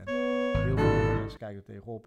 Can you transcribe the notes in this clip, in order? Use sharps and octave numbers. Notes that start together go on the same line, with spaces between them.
B3 C#5
G#1
G2 B2 D3 E4 A4